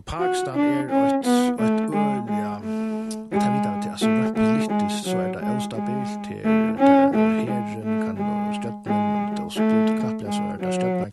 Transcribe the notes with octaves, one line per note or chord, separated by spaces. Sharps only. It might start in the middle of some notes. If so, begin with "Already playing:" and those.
F#4
D4
C#4
B3
A3
G#3
G#3
A3
G#3
A3
A3
G#3
F#3
G#3
G#3
A3
C#4
A3
G#3
A3
G#3
G#3
A3
G#3
F#3